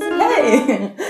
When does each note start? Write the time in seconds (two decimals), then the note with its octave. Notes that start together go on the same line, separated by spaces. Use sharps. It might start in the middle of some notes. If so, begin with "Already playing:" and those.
0.01 G#4
0.11 F4
0.21 E4
0.30 G#4
0.40 D4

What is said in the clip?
sich, hey,